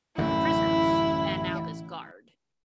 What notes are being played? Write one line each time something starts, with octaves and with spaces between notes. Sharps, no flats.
A1 F#2 D3 E4